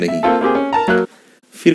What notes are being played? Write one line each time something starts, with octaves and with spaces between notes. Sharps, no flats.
E5
A#3 C4 F4 A4
A#3 C4 G4 G#4
C#4
A#4 A5 A#5
F#3 A#3 F#6